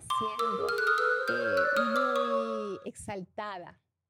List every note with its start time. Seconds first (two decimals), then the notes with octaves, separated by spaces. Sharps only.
0.10 C6 D6
0.39 A#4 D6 E6
0.58 G#4
0.69 F6
0.78 A4 F#6
0.87 D#6 F6
0.98 B4 E6 F#6
1.18 C5
1.28 F6 G6
1.37 C#5
1.57 C#5 E6 F#6
1.64 D5
1.71 C#5
1.77 D#6 F6
1.96 D6 E6
2.16 C#6 D#6